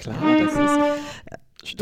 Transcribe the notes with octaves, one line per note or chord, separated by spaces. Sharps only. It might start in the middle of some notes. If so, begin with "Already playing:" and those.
D#4
D4